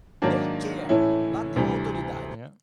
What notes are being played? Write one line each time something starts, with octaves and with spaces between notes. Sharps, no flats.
G#2 D#3 F#3 A#3 D4
A2 E3 A3 C#4 E4
D2 C3 E3 G3